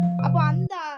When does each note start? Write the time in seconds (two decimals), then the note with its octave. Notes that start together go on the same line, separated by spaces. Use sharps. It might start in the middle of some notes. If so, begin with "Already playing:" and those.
Already playing: F3
0.19 C3